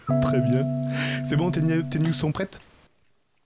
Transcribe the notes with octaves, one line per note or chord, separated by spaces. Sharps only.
C#3 B3 E5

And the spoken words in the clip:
Très bien. C'est bon, tes, news sont prêtes?